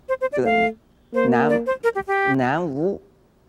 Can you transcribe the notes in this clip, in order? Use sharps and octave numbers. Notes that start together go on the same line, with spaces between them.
C5
C5
D5
A3 F5
A#3 C5
D5
C5
A#4
G4
G4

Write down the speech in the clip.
这个南南无